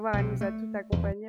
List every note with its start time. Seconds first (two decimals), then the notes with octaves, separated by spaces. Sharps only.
0.13 B1 C3
0.41 A3
0.92 E2